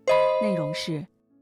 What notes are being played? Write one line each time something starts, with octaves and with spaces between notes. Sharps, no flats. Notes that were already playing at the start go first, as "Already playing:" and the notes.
C5 D#5 B5